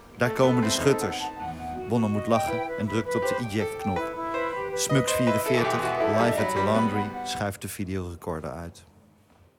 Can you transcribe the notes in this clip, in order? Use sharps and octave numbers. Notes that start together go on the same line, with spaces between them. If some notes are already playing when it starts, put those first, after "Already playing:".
A3 A4
B3 A4
C4 E5
D#4 A4
F#5
A5
F#5
F#5
F#4
F#4
D#5
G5
E4 B4
B4
B4
B4
G4 C5
G5
A4 G5
G5
E4 B4
E4
B4 C5
G4
B4
B4 D#5
C5 D#5
E4 B4
A4 E5
G4 E5
F#4 E5
E4 A4
G3 E5
F#3 B5
G3 B4
B3 B5
F#5
F#5